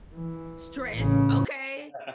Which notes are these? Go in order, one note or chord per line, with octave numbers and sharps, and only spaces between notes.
E3
A1 C#3